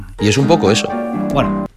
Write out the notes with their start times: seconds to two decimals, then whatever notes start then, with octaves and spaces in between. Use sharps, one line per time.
0.19 G#4 A#4 A#5
0.42 G#3 C#4 D#4 A4 F5 F#5
0.66 D5 G5 C#6
0.89 A#3 F4 F#4 C#5 D5 G5
1.13 E3 G3 D4
1.41 G2 C6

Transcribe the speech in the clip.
Y es un poco eso. Bueno,